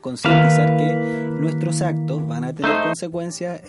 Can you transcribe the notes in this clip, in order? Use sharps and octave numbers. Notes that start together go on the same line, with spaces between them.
D#3 A#3 E4 B4 F5
A3 D#4 C5 A#5 G6